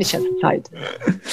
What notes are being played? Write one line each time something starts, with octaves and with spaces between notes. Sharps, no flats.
F#4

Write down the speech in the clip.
ich ja zurzeit.